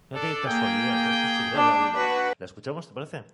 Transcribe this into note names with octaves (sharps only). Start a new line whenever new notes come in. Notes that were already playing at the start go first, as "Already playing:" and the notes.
D4 A4 D5
A#3 G#4 G5
D4
F#4 B4